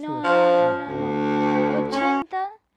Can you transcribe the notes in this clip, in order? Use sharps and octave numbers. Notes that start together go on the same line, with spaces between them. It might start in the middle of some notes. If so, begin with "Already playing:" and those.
F3
D2
C#4